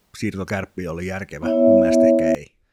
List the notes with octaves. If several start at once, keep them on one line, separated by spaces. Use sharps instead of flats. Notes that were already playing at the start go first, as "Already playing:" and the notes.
B3 E4 C#5 E5